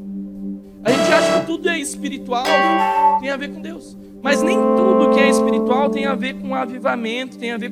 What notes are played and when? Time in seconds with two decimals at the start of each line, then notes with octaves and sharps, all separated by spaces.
0.88 D3 E4 E5
2.45 G4 C#5 D5
2.62 E4
2.78 A5
4.25 A3 C4